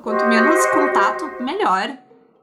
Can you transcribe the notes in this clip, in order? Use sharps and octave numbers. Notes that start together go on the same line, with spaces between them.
F#4 G4 C5 D#5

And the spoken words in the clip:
Quanto menos contato, melhor.